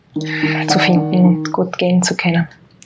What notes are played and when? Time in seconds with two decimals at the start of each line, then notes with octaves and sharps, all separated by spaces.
0.16 D#3
0.43 D#3
0.69 D#3 D5 F#5
0.96 D#3
1.24 D#3